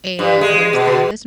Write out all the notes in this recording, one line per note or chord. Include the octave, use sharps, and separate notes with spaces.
G2
G#3
B2